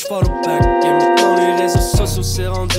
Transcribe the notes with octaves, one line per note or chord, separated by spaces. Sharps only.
B3 C4 F4 G4 A#5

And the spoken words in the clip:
je follow back. Maintenant, les réseaux sociaux, c'est rendu